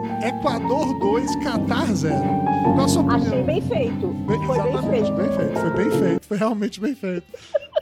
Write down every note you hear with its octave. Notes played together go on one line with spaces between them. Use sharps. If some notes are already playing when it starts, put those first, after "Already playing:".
Already playing: A2 F#3 A#3 A5
G5
G#5
F2 C#3 F3 A3 C#4 A5
A#5
A#5
D2 D3 F#3 A#3 C#4 A#5
A5
G2 E3 G#3 C4 D#4
F#2 D3 G3 G5
G5
G#5
G1 F#2 C#3 F3 A#3 A5
F#1 F2 C3
G2 D3 G3 C4 D#4
D#2 D#3 G3 B5
A5
G#2 E3 G#3 C4 D#4 D#5
D5
C#5
A2 F3 A3 C5
A#4
A4
C#3 F3 A#3 A4